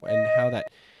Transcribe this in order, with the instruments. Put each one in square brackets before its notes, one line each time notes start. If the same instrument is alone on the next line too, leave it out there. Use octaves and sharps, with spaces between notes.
[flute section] D#5